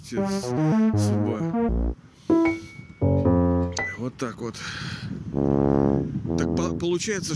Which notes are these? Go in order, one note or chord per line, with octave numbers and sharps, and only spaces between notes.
G3
B2
D#3
A3
G#2
E3
A#3
A#1
E4
C#7
F#1
F2
B6
C#2
E2